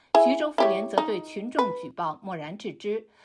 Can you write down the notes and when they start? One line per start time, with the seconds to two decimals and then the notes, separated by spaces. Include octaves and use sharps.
0.14 E4 G#4
0.58 E4 G4 C#5
0.98 D#4
1.59 B4